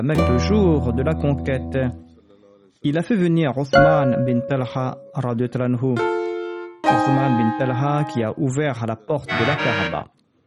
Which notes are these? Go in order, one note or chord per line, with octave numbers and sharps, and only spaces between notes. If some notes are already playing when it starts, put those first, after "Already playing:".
E2 D5
G1 C#5 F5 F#6
F4 A4
D#4 C5 D#5 G5 G#5
G2 B2 D#3 E5 F#5
D#3 G3 D#4 A#4 C#5